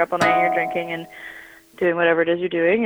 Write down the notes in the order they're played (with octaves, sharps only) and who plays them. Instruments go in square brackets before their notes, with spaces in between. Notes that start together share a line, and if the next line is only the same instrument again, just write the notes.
[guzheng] E4 G#4 C5 D#5 F#5